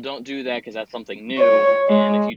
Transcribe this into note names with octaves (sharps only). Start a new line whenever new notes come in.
C#5
G#3